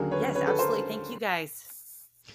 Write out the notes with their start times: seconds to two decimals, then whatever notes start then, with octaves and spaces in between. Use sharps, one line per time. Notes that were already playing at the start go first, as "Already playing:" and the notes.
Already playing: D#2 D3 F#3 G#4 A#4
0.11 B4 C#5
0.35 B4 C#5
0.47 A4 B4
0.59 A#4 C5